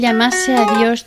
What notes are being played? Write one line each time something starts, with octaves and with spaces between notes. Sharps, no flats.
F#4
F#4
G#4
C#5
C5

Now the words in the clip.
llamase a Dios